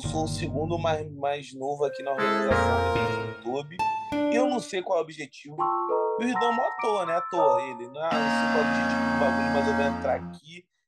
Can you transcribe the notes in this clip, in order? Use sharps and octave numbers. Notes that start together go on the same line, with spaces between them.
G1 A#2 D#3
C5
G#3 E4 G#4 A4
F2 A#2 A#3 A#4
A2
A5
D4
F4 G5 A5 C6 C#6 E6
A4 B4 D#5 A#5
F#5 A5 A#5 C6 E6 A#6
A#5 D6 D7
C6 E6 A6
C#5 A5 A#5 D6 D#6
F2 A#3 C#4 D#4 A#5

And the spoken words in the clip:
sou o segundo mais, mais novo aqui na organização, depois do Toby, e eu não sei qual é o objetivo. E o Hidan mó à toa, né? À toa. Ele, ah, não sei qual é o objetivo do bagulho, mas eu vou entrar aqui,